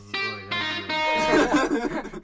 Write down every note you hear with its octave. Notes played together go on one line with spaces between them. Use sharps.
G4
F4
D#4
F4
D#4